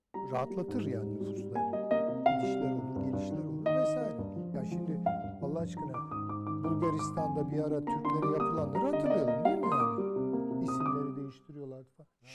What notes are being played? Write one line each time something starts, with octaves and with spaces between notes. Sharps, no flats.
G3 A#5
A#3
G3
G#2
G3
G#2
G3
G3
A#3 G#5
G3 D#5
A#3 D#5
C3 D#5
C3 F5
G3
C3
C3
G2
G2
D#3
D#3
D#3 D#5
D#3
A#3
G2
F3
G#3
F3
G#3
G2 F5
G2
F3
G2
D#3 A#5
D#3 D6
G#2 D#6
G#2 D6
D#3 D6
G#2 D6
G#2 C6
D#3 D6
F2 G#5
D3
D3
D3
A#3 A#5
D3 C6
G3 D6
A#3 D#6
G2
G3 A#5
D3 D#5
D5
A#3 D#5
A#3 D#5
G3 F5
A#3 C6
D#6
A#3 D6
G3
C3
A#3
C3
C3 D#6
D#6
G3 D6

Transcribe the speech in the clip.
rahatlatır yani nüfuslarını. Gidişler olur, gelişler olur vesaire. Yani şimdi Allah aşkına Bulgaristan'da bir ara Türklere yapılanları hatırlayalım değil mi yani? İsimleri değiştiriyorlardı falan. Evet.